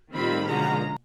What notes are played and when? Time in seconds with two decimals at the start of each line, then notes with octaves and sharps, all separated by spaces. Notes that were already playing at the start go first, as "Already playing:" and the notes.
0.14 D#3 G3 C4 F4 B5
0.47 D3 F3 G#3 C#4 A#5